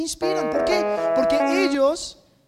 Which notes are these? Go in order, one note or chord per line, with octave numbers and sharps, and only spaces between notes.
D#3
E2
G#3
E3
C#4